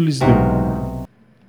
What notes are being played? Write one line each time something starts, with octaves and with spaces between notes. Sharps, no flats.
D1 B1 G#2 C3 D#4 F#4 A#4